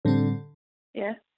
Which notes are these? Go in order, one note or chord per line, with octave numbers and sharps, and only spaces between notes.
A2 D3 G3 C4 A4